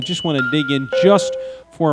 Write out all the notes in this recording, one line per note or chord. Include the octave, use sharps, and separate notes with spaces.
F#7
F6
C5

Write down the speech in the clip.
just want to dig in just for